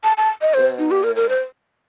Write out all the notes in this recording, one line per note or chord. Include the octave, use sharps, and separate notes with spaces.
A5
A5
D#5
C5
D#4
G4
A#4
A#4
C5